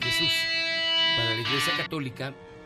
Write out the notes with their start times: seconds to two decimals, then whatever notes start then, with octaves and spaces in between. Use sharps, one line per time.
0.03 E4
1.46 D3